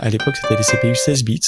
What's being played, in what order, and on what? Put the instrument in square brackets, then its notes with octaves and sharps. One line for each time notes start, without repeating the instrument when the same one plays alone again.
[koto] G5
D5
C5